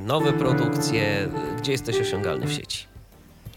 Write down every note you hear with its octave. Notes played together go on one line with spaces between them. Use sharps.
E3 A4
D3
C#3
D3 B4
A4
A4
G4
D3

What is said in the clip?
nowe produkcje? Gdzie jesteś osiągalny w sieci?